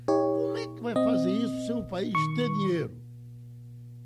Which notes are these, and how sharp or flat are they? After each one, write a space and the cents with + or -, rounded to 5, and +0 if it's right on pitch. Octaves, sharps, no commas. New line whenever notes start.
D#4 +45 G4 +30 C#5 +5
C4 -15 D#5 +0
D#3 +0 C#6 +0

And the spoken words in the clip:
Como é que vai fazer isso se o país ter dinheiro?